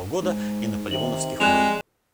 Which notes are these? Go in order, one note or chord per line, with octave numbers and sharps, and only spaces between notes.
G#2
C3 D#3 F#7
F2 G3 G#3 F#6 E7 F7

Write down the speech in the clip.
года и наполеоновских войн.